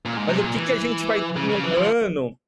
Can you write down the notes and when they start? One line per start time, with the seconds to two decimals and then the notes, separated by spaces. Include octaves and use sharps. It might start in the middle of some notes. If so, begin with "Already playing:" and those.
0.05 A#2
0.17 G#2
0.28 C3
0.37 A#2
0.56 E3
1.37 C#3
1.49 C#3
1.64 E3
1.77 F3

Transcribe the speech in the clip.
Mas o que, que a gente vai ter em um ano?